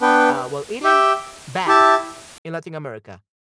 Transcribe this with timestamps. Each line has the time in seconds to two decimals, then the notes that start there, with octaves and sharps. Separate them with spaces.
0.01 B3 D4 B4 G5
0.83 G4 E5 G5
1.67 E4 G4 E5 A5